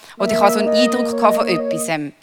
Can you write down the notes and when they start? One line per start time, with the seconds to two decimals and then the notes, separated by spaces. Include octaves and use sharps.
0.19 A#3 E5
0.66 D#5
1.12 C#5
1.24 D#5
1.36 C#5
1.48 D#5
1.59 C#5
1.71 D#5